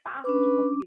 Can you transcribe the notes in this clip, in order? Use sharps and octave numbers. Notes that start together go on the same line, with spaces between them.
C#4 D4 B4 D6